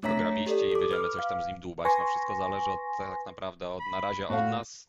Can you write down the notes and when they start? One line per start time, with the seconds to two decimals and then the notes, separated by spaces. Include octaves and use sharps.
0.03 A3 D4 C#5 E5 A#5 B6
0.46 G4 A4 D5
0.72 A4 D6
0.91 B4 D6 F6
1.19 F5
1.85 B4 G#5 C6 C#6 A#6
3.79 B5
4.30 A2 F#4 F5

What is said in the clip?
programiści i będziemy coś tam z nim dłubać. No wszystko zależy od, tak naprawdę od, na razie od nas.